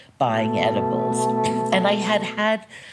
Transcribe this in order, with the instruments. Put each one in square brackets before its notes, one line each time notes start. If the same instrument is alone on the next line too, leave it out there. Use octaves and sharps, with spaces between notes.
[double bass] B2 A3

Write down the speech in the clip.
buying edibles. and I had had